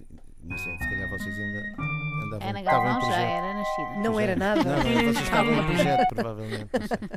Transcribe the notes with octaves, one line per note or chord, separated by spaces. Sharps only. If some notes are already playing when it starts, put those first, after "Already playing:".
F#2 D#7
B1 A#6
G#3 A#6
D3 D#3 C#4 D6
D#5 F#5 G5 C6 B6
A#3
F#3
A#3
D#3
F3
F#5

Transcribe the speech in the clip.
Não sei, se calhar vocês ainda andavam Ana Galvão já projeto. era nascida. Não era nada. Não, não, vocês estavam em projeto, provavelmente.